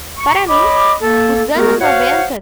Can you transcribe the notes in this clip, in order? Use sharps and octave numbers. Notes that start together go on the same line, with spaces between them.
C#6
C#5 D#5 B5 D6
A#3 A4
G#3 A3 B3 F#4 G#4 A#4
F#4 C5 C#5 F5 F#5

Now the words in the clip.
para mim, os anos 90